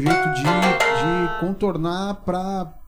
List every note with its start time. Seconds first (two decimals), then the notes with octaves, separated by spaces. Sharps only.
0.06 F#4 F5 F#5
0.45 G3 A#3 D4 F4
0.62 A#3 C4 F#4 G4
0.80 G#3 A3 A#4 F5